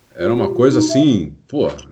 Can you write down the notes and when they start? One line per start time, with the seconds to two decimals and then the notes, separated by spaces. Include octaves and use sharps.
0.20 F4
0.38 G4
0.56 F#4
0.70 D#4
0.90 E5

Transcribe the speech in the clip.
Era uma coisa assim, pô,